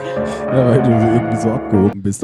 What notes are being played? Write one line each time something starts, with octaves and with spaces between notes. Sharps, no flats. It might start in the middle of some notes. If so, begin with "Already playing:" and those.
Already playing: C#3 C5
D2 D5
D2 D#5
D2 F#5
F5
F#5
E3
D2
A#3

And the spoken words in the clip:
ja, weil du so irgendwie so abgehoben bist.